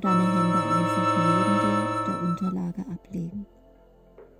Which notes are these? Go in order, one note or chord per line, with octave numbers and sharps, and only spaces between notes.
A2 D#4 C5 D5 C#6 E6